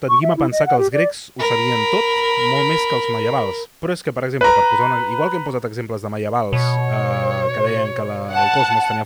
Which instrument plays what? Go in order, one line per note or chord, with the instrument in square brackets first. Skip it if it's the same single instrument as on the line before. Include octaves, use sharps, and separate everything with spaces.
[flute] C#6
E5
E4
D#5
F#5
G4
D5
[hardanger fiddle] A#4 B5
[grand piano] B4 A#5
[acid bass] B2 [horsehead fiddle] C#5
[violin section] F#5 A5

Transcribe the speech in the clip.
tendim a pensar que els grecs ho sabien tot, molt més que els medievals. Però és que, per exemple, per posar una... igual que hem posat exemples de medievals uh, que deien que la, el cosmos tenia